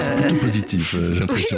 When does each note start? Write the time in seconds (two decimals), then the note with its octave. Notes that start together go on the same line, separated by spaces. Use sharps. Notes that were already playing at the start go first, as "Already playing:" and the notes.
Already playing: B3
0.10 C#4
0.18 D4
0.27 D#4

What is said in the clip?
C'est plutôt positif, j'ai l'impression.